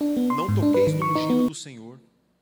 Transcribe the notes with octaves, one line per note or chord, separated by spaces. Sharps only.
D4
B3
C6
G#2
D4
B4
D#3
C#6
D#4
B3